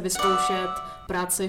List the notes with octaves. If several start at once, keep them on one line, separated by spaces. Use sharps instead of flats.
D5 E5 F#5